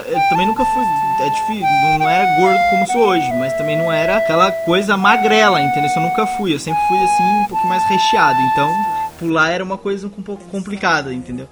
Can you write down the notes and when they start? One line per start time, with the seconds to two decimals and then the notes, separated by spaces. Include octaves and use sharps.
0.15 G5
0.35 A5
0.57 A5
1.62 G5
2.00 G5
2.05 F#5
2.46 F5
2.89 F#5
2.97 G5
3.05 F#5
3.31 E5
5.00 F#5
6.69 G#5
7.53 A5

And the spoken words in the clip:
Eu também nunca fui. É difícil. Não era gordo como sou hoje, mas também não era aquela coisa magrela, entendeu? Isso eu nunca fui. Eu sempre fui assim, um pouquinho mais recheado. Então, pular era uma coisa um pouco complicada, entendeu?